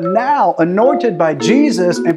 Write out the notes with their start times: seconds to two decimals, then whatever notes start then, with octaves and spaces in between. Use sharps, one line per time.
0.03 C#5 E6
0.82 F4 F5
1.40 A#3 E4 G#4 A4
1.92 B3 F#4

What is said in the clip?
now, anointed by Jesus and